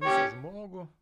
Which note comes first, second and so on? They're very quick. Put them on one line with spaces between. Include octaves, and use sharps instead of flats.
C#5 G4 C#4